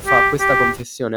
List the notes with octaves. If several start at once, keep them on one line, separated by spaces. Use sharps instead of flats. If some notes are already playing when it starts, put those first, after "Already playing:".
G4
G4